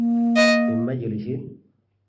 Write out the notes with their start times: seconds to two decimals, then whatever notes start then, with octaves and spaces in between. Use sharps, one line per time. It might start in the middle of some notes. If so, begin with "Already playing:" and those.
Already playing: A#3
0.36 D#5